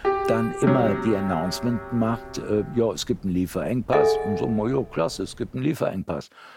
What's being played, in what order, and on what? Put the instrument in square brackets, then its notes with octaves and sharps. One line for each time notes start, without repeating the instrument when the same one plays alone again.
[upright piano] G4
C3 F#3
[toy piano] G#4 A4 D#5 E5 F#5 G#5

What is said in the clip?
dann immer die Announcement macht, äh, ja, es gibt einen Lieferengpass. Und so, ja, klasse, es gibt einen Lieferengpass.